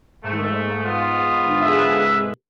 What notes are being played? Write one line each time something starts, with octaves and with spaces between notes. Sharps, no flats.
G#2 A3
B3 F4
G#4 A4 B4 E5